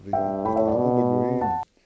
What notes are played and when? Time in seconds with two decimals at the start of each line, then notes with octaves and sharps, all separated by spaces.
0.13 G2 E5 G5
0.45 A2 G5 B5
0.56 C#5 E5
0.67 D5 F#5
0.77 B2
1.41 F#5 A5